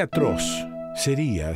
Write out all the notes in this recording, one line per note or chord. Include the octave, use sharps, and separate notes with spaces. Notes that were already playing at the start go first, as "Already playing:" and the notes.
E3 B3 E4 E5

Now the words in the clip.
atroz sería